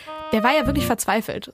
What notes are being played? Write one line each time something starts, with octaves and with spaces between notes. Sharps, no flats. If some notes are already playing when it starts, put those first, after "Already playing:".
D#4
D#5
C2 F#2
F2 A#2 D5